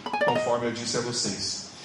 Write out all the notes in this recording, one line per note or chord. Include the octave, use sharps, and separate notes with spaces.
B5
G#5
D5
A#5
D#5